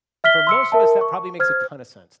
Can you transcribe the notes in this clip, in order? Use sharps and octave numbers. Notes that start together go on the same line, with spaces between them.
E5 F6 B6 G7
C6 E6 C#7
A#4 E5 A5
C#6
C5 F6 G#6